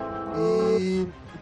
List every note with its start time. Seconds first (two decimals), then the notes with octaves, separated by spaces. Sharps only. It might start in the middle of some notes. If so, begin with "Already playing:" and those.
Already playing: G#2 E3 C4
0.26 E3 A3
0.59 A2 C4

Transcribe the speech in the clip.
y